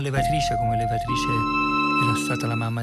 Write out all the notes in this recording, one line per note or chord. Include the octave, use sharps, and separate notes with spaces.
E1 F5
D2 C6 E6